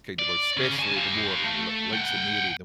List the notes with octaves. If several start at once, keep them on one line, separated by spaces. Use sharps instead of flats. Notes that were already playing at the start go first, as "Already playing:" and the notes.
D5
C#3 C#4
G#5 A5
G4 F5
A3
F#5 G5